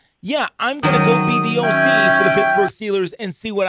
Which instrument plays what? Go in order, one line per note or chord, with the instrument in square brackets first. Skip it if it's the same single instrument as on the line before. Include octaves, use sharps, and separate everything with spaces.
[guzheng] D#3 F#3 [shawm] D#6
[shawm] C#4 [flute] E5 [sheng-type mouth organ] G5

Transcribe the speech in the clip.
Yeah, I'm going to go be the OC for the Pittsburgh Steelers and see what